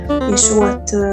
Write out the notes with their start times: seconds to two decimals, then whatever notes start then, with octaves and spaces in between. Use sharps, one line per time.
0.09 D4
0.20 C4
0.32 B3
0.42 A3
0.60 B3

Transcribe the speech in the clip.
és ott